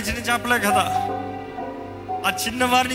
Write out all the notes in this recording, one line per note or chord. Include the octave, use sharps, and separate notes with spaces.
C#4 F4 A4 C5 D#5
C#4 F4 A4 C5 F5
F#5
F5
G5
C#4 F4 A4 C5
C#4 F4 A4 C5 F5
E4 G#4 C#5 F#5